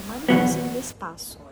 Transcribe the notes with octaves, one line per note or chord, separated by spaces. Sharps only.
E2 B2 F#3 B3